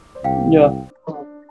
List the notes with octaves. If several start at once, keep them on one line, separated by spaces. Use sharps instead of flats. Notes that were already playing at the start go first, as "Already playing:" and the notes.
C2 F5 G5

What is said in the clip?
Yo.